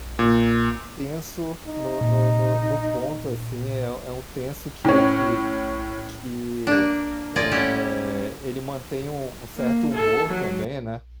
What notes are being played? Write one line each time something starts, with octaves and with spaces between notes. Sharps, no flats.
A#2
D#4
A#2
A2 C#4
A#3 D4
F4 G#4 D5 D#5
G3 C#4 E4 F#4 G4
A#3
A4
F#3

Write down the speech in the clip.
tenso no, no, no, no, ponto, assim, é, é um tenso que, que, que é, ele mantém um, um, certo humor também, né?